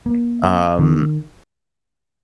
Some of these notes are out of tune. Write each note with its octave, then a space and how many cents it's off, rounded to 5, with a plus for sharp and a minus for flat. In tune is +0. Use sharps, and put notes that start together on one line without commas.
A#3 +35
D#3 -30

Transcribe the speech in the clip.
Um,